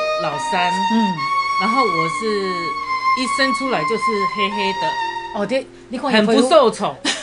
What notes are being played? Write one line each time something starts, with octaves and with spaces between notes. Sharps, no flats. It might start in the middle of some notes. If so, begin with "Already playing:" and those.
Already playing: D#5
A#5
C#6
C#6
C6
C#6
C6
A#5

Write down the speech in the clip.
老三，嗯，然后我是一生出来就是黑黑的，哦对，你看很不受宠。